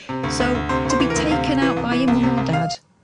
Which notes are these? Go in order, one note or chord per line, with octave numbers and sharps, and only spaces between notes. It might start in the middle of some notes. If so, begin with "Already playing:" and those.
C3
D2
D2
D2
C3 C5
D2
C5
E3
A#4
D2
C3 F5
C3
E3
C2
E3
C2
C3
C2
F5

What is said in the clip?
So to be taken out by your mum or dad,